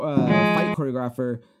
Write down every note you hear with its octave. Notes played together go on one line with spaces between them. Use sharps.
F#3
F3 G#3